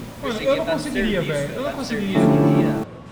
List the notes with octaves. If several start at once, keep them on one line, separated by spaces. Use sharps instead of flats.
D3 F3 G3 A3 C#4 E4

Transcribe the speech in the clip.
Mano, eu cheguei não estar de conseguiria, velho, eu não conseguiria. Um dia,